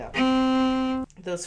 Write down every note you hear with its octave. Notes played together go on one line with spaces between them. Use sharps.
C4